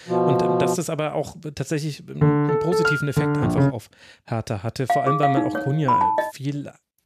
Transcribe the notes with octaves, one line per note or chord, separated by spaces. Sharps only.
B2 F3
D3
A4
A4
F6
D3
A#1
C#3
F5
G#4
F5
D#4
C#5
B5
A5
D#5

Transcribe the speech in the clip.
und dass das aber auch tatsächlich einen positiven Effekt einfach auf Hertha hatte, vor allem weil man auch Kunja viel